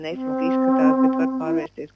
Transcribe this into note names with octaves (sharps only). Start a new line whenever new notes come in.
C4
E4